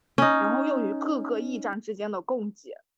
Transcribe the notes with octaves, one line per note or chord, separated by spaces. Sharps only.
C#4 D#4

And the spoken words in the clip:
然后用于各个驿站之间的供给。